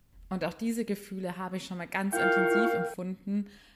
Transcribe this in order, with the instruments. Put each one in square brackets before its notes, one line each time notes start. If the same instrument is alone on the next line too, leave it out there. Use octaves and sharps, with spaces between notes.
[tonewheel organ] E4 F4 C#6 [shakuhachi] A#4 [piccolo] F5 [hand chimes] G5 G6